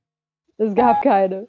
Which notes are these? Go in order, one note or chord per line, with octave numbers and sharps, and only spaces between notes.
G#5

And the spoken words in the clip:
Es gab keine.